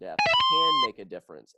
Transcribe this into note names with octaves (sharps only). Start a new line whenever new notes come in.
G#5
E5
B5
C6